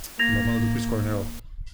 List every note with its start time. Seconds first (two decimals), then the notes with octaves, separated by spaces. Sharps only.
0.19 A#3 G#6 A#6 F7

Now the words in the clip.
Uma banda do Chris Cornell.